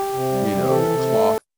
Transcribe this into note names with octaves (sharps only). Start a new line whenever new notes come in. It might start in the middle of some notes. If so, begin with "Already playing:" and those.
Already playing: G4
C3
G3
C3
E3 A4
C3
A3